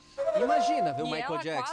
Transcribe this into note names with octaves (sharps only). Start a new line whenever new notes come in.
C#5
E5
D#5
B4
F5